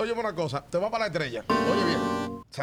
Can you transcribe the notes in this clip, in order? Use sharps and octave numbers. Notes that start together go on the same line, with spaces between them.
F#2 B2 A3 A#3 D4 G4 C6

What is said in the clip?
óyeme una cosa. Te vas para la estrella. Oye bien, se